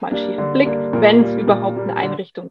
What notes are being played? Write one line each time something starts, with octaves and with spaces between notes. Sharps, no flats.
G3 A#3 D4
D3
G3 A#3 D4
A#2 A#4
G3 A#3
A#2
G3 A#3
D3